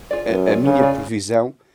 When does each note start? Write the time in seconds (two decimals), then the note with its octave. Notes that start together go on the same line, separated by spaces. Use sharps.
0.11 F4 G#4 D5
0.28 F#2 B3
0.47 F4 G#4 D5
0.64 C#3 B3
0.82 F4 G#4 D5